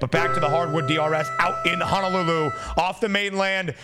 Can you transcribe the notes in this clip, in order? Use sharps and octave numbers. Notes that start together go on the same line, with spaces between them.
C3 E5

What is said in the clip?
But back to the Hardwood DRS out in Honolulu off the mainland.